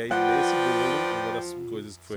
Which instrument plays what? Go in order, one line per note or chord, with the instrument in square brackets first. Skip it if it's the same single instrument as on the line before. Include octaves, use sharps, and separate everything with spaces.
[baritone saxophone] F3 [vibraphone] F4 [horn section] B4 D5 G5 [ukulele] F#5